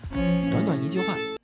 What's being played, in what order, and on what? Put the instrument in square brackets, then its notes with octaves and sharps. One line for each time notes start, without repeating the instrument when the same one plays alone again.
[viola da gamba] F3 C#4
A2
A4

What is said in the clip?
短短一句话，